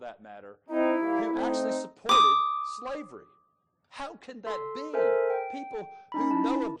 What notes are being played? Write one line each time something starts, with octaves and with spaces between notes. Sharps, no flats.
C4 D#4 E4
G3 A#3
A3 C4 D#4
D6 D#6
A4 C6
A4 A#4 C5 E5 G#5
G5
C#4 D#4 B5
E4 A5